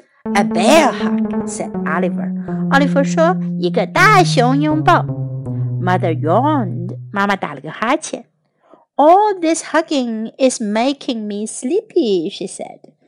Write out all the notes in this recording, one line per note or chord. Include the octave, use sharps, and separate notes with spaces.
A3
A3
G#3
A3
G#3
A3
G#3
F#3
F3
D#3
C#3
C3
B2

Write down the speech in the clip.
A bear hug, said Oliver. 奥利弗说：“一个大熊拥抱。” Mother yawned. 妈妈打了个哈欠。All this hugging is making me sleepy, she said.